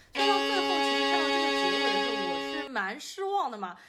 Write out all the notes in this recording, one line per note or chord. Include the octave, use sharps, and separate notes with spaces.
C#4 G#4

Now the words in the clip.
所以到最后，其实看到这个结尾的时候，我是蛮失望的嘛。